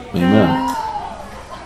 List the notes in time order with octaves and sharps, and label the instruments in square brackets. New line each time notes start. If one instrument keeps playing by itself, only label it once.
[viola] C4